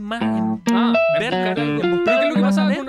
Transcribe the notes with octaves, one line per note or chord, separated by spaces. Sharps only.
A2
A#3
E5
F#3
D3
F4
E5
G3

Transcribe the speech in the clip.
más en... Ah, en Ver- buscar algo. en buscar Pero ¿qué es lo que pasaba con-